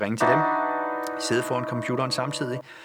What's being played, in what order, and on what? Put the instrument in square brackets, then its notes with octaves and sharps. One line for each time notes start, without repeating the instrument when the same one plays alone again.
[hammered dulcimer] E3 D4 D#4 F#4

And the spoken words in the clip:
ringe til dem, sidde foran computeren samtidig,